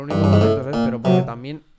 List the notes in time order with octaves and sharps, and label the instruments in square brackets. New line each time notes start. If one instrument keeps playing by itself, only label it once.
[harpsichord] G2 [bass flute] E3
[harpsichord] G2
G#2
A2
A#2
[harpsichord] C3 [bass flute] F#3